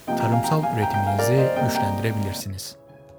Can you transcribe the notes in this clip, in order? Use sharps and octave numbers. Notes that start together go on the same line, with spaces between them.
C3 F3 A#3 D#5 G5
G5 A#5
F5 G#5
G5 A#5
F5 G#5
G5 A#5
G5 A#5
F5 G#5
A#4 D5
C5 D#5
C3 G3 A#3 D#5 G5
G5 A#5